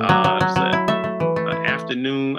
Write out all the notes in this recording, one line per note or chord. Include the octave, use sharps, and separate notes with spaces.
F#3
F#3
F#3
F#3
E4
A3 E5
A3
E3
A3
E4
A3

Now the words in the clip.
Uh, it was a uh, afternoon.